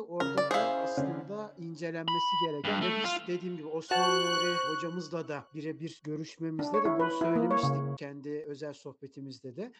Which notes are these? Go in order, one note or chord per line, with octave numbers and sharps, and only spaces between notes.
C#3 A#4
D5
E4 G#4 C5 F5
D3 C#4
B5
G2
A3
F4
F#4 C5 A5 C#6 F#6
D4
C#5
E4
B4
E4
A#3
C#5
C#3